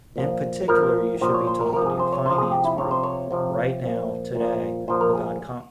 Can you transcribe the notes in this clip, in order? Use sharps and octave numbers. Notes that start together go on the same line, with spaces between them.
A#2 F3
A#2 F3 A#4
A#2 F3 C5
C#5
C5
A#4
C3 F3 A#4
G#4
C5
C#5
C3 F3 C5
G#4
G4
E4
C3 F3 C#5
C5
C#5
C3 F3
A#2 F3
A#2
F3
A#2 F3 C5
A#4
G#4